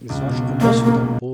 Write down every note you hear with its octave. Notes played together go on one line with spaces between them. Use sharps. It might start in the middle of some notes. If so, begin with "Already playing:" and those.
C#2 C#3
B1 B2
C#3
B1 B2 A#3
A#2
A#3
C#3
B2